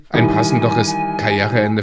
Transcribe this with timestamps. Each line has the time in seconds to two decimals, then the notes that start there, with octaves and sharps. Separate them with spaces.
0.14 D#3 E3 G3 G#5